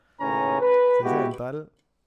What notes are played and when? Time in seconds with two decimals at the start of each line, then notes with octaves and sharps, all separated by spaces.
0.20 D#2 A2 C#3 C#4 B4 A#5
0.61 B4
1.02 G#3 B3 E4 F#4 G4